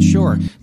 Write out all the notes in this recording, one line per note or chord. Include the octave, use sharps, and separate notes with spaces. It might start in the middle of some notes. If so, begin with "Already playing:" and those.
Already playing: F#2 E3 G3 B3 D4